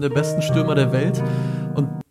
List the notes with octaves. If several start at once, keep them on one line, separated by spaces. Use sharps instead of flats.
D#3 A#4
C3 F#3
A#3 B3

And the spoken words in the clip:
der besten Stürmer der Welt. Und